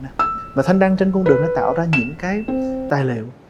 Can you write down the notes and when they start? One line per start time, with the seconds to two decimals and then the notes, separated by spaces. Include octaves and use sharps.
0.19 E6
1.26 B4
1.93 E7
2.48 C4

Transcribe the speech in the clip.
Nam. Và thanh đang trên con đường để tạo ra những cái tài liệu